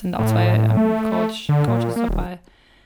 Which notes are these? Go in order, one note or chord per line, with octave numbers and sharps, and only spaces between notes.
A2
A3
D3
A#2
A#3
D#1